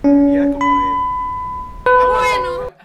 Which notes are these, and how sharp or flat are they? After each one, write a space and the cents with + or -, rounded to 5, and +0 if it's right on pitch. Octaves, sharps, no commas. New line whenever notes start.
C#4 +40
B5 +25
B4 +25